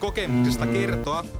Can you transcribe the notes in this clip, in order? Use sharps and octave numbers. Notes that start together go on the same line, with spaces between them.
B2
A#2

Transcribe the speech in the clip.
kokemuksesta kertoa,